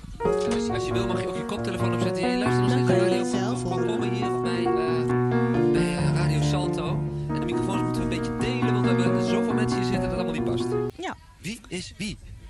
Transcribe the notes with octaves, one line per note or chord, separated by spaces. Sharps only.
A#4
F#3 G#4
A#3
A#2 F#4
A#2
F#3
A#3
A#2
A#2
F#3
B3
B2
B2
F#3 F4
B3
B2
B2
F#4
A#3 F4
B2
B2 F#4
A#3
F4
A#3 F#4
B2
B2
A#3
D3 F4
F3
D2
D2
D3
F3
D2
D2
A#3 D#4
F4
B2 D#4
B2 D#4
A#3
A#3
B2
B2
A#3
F#3
A#3
B2
B2
F#3
A#3
B2 F4
B2
G#4